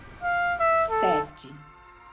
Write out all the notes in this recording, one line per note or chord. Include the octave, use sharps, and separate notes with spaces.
F5
E5
A4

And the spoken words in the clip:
7.